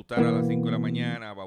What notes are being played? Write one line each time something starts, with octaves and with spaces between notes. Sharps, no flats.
B2 E3 A#3 B3